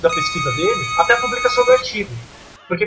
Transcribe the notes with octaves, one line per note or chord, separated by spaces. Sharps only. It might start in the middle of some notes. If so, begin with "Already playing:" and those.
D#6 C#7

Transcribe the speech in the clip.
da pesquisa dele até a publicação do artigo. Porque